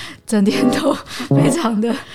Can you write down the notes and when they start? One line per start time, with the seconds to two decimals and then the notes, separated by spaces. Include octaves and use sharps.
0.48 G2 D#3 G#3 C#4 G4
1.31 C#3 F3 G#3 C#4
1.38 D#3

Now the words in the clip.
整天都非常的